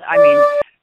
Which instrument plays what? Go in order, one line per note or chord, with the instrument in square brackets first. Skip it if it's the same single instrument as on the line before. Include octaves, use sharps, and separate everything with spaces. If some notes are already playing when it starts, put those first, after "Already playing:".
[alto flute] D5